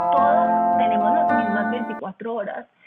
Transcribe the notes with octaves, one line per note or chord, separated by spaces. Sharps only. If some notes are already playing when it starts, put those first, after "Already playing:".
Already playing: F3 E4
A2 C4
F3
A2
F3
A2 D4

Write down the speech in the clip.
Todos tenemos las mismas 24 horas.